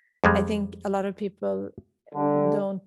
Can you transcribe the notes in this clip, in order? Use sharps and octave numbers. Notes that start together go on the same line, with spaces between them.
F2 G3 G#3
D3 G3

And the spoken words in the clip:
i think a lot of people don't